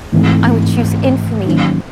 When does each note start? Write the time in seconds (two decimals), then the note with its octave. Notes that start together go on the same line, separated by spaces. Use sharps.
0.12 G#2 E3 A3 C4
1.46 D#3 F#3 A#3 C#4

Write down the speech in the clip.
I would choose infamy